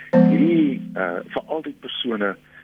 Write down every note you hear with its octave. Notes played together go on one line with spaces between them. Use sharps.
F3 G#3 B3 C5